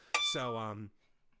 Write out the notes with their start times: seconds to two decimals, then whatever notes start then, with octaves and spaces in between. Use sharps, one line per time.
0.14 D6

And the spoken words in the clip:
So um